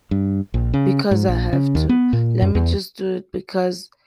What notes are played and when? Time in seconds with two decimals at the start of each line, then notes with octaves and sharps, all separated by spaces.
0.11 G2
0.54 A#1
0.74 C#3
1.11 G#2
1.29 A#1
1.53 C#3
1.75 D#2
1.89 B3
2.13 A#2
2.42 F#2
2.55 E2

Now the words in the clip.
because I have to, let me just do it because